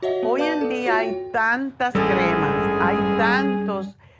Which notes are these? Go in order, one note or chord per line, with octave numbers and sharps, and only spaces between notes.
F#4 C#5 D#5 E5 F#5
B3
B4 D5 F5 A5 D6 G6
B3 A4
F4 F#4 C#5
G5
A1 G2 G3 G#3 C#4 G#4 A4 G#5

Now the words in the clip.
Hoy en día hay tantas cremas, hay tantos